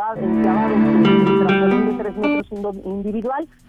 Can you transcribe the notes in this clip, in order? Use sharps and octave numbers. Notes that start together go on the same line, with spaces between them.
D2 D3 A3 E4
G3
G3
G3
B3
D4